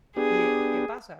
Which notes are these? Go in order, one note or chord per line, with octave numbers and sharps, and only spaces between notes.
B3 D4 G4 G#4